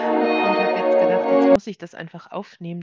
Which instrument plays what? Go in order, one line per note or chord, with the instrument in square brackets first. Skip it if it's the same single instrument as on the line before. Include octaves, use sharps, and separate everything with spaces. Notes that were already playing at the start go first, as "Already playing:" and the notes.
Already playing: [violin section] A#3 D#4 F#4 A4
D#5
C#5
A#3 C#4 F#4 C#5